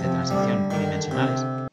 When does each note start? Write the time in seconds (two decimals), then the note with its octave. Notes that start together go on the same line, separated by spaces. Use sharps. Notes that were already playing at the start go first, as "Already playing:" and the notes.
Already playing: C3 F3
0.30 D3 G3
0.71 D3 D#3
1.11 C3